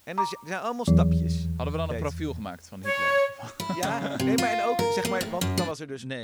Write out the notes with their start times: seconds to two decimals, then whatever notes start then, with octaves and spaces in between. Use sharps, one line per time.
0.18 A#5 D6
0.88 E2 F#3
2.84 C#5
3.60 E4
3.83 C#3
4.20 C3
4.38 F4
4.79 A#4
5.05 A#3
5.21 A2
5.41 F#2
5.58 D4